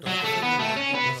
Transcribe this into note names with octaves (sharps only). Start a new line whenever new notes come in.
F#3
A3
B3
A3
C#4
B3